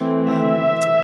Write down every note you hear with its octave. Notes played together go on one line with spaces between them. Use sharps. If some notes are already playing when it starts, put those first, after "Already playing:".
Already playing: E3 A3 C4
E5
E3